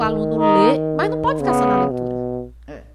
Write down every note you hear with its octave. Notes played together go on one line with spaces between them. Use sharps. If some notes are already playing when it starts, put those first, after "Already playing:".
Already playing: D#3
D#4
C#3 B3
B2